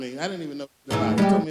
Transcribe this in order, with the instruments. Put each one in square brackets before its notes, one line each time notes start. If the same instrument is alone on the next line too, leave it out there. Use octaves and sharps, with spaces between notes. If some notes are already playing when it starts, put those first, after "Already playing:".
[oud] D2 G#2 E3
[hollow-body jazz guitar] G3 [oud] G#3 G4